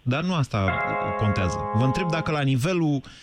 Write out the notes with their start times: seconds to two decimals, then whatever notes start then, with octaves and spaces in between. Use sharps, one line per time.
0.68 G#3 C5 C#5 E5 F5